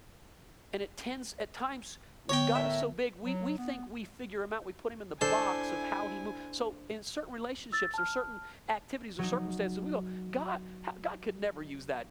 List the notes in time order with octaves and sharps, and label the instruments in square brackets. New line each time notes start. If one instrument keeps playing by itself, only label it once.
[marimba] D3 B3 [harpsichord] C#5 G5
[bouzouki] A2 A#4 E5
[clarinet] F#3
B3
[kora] D4 A4 [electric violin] E4 G#5 [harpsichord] C5
[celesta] E6 A6
A5 F6
[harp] F#3 D#4